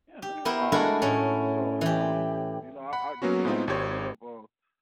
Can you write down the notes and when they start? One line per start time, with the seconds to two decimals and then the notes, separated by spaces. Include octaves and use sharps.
0.22 G4
0.45 B3 E4 A#4 C5
0.72 G#3 A3 D4 E4 F#4 A#4
1.02 A2 C#4
1.81 E3 G4
2.93 F#5 B5
3.22 F#3 A#3 B3 C#4 F#4
3.45 A2 G#3 B3 C4 D#4 F4
3.68 G#1 G4 C5 C#5 G#6